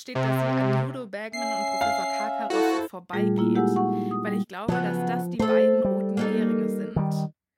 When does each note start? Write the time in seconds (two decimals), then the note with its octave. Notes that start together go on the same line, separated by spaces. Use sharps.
0.15 C3
1.33 C#4 E5 C7
1.81 F5
2.50 E4 F#4 A4 C5
3.13 A#2 G3 A3 F4 G#4
3.38 A#3 E4 F4
3.55 G#3 G4 A4 F#5 G#5 E6
3.76 D#4 F#5 C#6
4.11 D#6
4.27 G3
4.68 C#3 F3 F#3 B3
5.39 A3 A4 C5
5.84 G3
6.17 A#3 D#4 A4
6.96 D#3 G3